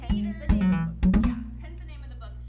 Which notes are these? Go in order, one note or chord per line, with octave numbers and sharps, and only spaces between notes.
G#3
G#3
F#3
E3
F#3
G#3
B3